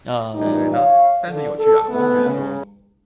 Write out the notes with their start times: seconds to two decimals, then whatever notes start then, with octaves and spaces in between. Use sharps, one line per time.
0.33 F#2 A#2 E3 G3 D#4
0.73 C#5 F5
1.26 D3
1.58 A4
1.89 C3 G#3 A3 B3
2.26 C#3